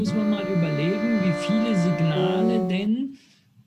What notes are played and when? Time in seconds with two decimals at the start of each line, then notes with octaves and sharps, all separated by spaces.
0.06 F3 D4
2.16 F#3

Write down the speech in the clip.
muss man mal überlegen, wie viele Signale denn